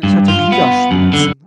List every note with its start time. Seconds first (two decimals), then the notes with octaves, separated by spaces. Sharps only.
0.03 G2
0.28 F4
0.52 B3
0.91 F#2
1.13 D3